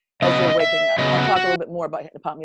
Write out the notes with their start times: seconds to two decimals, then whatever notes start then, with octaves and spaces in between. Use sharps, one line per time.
0.22 C#3 F#3 B3 D#5
0.60 E5
0.98 C#3 F#3 B3 D#5
1.18 F#4
1.36 F#4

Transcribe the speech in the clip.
as you're waking up. I'll talk a little bit more about hypnopompia.